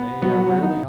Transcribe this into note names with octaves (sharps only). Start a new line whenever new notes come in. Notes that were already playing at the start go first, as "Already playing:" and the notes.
Already playing: B3
F#3 B3
D#4